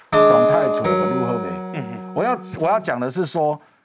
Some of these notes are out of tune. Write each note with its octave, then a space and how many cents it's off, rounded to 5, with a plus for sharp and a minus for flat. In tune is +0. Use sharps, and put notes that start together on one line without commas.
G#3 +15 D4 +0 A5 +45
F#3 +0 A#4 +20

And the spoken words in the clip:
总泰出了个如何没？我要我要讲的是说，